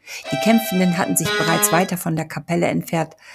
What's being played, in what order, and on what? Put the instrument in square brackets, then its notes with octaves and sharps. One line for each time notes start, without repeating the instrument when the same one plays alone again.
[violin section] E5 G5
[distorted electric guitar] G#3 [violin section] G#6 B6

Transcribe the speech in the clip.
Die Kämpfenden hatten sich bereits weiter von der Kapelle entfernt,